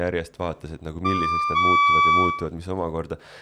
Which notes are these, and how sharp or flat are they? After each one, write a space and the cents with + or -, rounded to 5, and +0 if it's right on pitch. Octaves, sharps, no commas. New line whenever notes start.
D6 +20
D6 -40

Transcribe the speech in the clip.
järjest vaatas, et nagu milliseks nad muutuvad ja muutuvad, mis omakorda